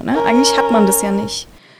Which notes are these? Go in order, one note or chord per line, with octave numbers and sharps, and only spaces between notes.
C#4 A#4